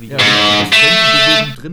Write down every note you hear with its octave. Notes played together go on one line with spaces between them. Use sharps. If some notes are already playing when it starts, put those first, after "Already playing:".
G#2
A3